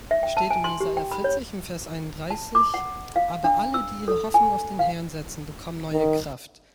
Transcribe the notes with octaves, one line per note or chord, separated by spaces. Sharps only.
E5
G5
A5
G#5
C6
G4
G5
B5
C#5
A5
D6
F#5
F5
D4
E6
A4
G#5
F5
D#3